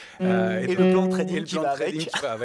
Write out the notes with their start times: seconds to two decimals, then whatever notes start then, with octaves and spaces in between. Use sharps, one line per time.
0.20 F#3
0.77 F#3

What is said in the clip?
Euh, et, le plan de trading, qui, va avec.